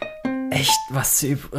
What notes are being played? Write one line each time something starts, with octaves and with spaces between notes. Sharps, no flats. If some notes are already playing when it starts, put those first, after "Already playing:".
D#5
C4
A5